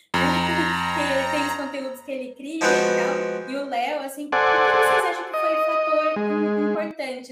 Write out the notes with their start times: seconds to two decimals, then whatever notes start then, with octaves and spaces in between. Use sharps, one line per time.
0.14 F2 A#5
2.61 F3 G#3 B3 C4 F#4 B4
4.32 A4 C5 D5 F#5 G#5
5.34 D#5
6.16 G#3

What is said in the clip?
né? que tem os conteúdos que ele cria e tal. E o Léo, assim, o que vocês acham que foi fator importante,